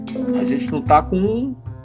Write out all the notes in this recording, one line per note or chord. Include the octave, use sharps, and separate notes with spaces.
C4
B3